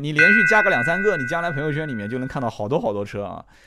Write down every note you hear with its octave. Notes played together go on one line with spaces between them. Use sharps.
F#6 G6 B6 C7 D#7 E7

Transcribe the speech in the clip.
你连续加个两三个，你将来朋友圈里面就能看到好多好多车啊。